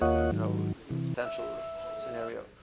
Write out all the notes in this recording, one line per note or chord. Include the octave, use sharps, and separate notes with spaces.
D#2 A#3 F4 C#5 D#5 F#5
G#2 D#3 F#3
C3 E3
E5